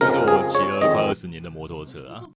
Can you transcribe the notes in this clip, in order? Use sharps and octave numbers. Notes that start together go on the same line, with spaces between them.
F2 C#3 F3 G#3 A#4
G#4
C#5
F2 D#3 G#3 D#5